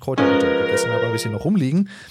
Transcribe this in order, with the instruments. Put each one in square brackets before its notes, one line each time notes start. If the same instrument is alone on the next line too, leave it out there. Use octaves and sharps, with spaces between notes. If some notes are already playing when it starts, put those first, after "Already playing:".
[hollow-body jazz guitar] F3 G#3 [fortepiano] C#4 [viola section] A#4 [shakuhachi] B4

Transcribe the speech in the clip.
Kräuterbutter gegessen habe, habe ich hier noch rumliegen.